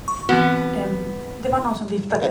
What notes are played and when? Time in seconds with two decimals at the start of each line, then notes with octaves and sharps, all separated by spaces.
0.08 C#6
0.29 E3 B3 C4 F#4